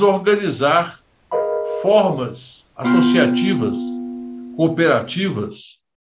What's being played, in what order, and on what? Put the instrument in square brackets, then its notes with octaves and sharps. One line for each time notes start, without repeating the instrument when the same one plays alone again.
[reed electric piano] G#4 A#4 B4 D#5 F5 B5
[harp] B3 F4 G5 C6